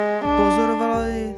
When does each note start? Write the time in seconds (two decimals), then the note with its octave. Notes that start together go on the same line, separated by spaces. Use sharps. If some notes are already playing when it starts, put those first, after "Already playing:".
Already playing: G#3
0.25 D4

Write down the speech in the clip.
pozorovali